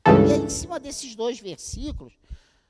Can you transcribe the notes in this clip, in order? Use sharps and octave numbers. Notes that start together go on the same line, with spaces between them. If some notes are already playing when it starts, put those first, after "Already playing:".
C#2 G2 C#3 E3 A4